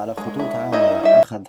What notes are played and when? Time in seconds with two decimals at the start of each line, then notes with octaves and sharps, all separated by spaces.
0.17 G#3
0.39 E4
0.72 D#4 E4 D#5
1.03 G3 E5